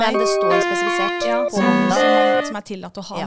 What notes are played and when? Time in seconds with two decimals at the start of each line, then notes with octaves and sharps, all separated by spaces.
0.14 G4 D#5 C#6
0.50 F4
0.87 C#6
1.21 D5
1.56 G3 B3 C#5
1.96 D4 C5 D#5 F#5